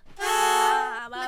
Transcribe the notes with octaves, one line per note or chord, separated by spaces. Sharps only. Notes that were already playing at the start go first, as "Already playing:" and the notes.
F#4 G#4 A4